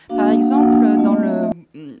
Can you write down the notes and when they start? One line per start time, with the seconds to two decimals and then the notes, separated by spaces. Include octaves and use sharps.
0.09 A#3 D4 F#4 F5
0.24 F5
0.38 F#5
0.53 A#3 D4 F#4 F#5
0.75 F5
0.96 A3 C4 F4 D#5
1.25 E5